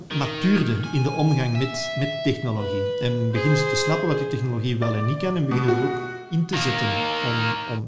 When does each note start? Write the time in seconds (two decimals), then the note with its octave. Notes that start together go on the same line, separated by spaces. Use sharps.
0.11 D#3
0.84 G#5
1.55 E5
2.55 B4
3.32 G#4 C5
4.82 D5
5.51 B2
5.68 F#4
6.53 D#3 A#3